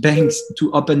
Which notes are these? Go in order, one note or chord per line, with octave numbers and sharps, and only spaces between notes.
B4
A#4